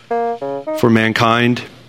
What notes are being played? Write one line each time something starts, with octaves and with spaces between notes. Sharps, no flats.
A#3
C#3
D#4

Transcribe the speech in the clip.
for mankind